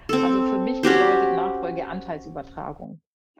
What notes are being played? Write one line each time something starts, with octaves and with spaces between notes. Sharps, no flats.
C4 A4
C#4 F#4 G4 C5